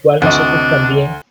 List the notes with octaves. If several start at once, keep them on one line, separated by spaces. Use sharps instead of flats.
D2 C3 D4 D#5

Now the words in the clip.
cual nosotros también